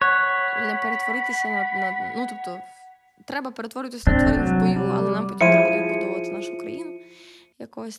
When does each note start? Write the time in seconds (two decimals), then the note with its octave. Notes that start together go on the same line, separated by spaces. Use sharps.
0.01 C#5 F#5 B5 F#6
4.07 C3 C4 D4
4.36 F#3
4.76 G3
5.41 F3 E4 G#4 C#7 D#7